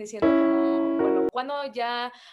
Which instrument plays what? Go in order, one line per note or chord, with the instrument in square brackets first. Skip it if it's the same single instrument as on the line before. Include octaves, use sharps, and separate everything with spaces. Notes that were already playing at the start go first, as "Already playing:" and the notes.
[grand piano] C#4 E4
F#4 A#4